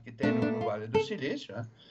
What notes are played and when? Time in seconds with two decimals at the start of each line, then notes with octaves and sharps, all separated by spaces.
0.23 A#2 A3 D4
0.42 D4
0.61 F4
0.94 A4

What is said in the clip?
que tem no, no Vale do Silício, né?